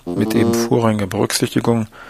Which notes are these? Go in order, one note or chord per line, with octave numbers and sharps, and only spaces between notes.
F2
G2
A2
A#2